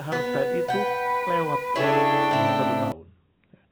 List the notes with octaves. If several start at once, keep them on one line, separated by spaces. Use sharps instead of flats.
B3 B4
B4 F#5 G5
C#3 D4 E4 G#4 A4 C#5 G5
A2 C#3 C4 E4